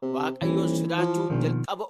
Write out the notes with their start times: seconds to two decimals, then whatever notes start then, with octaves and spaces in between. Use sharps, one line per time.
0.02 C3
0.42 D#1 E3
0.98 F3
1.30 A#1 B2 D#3 F3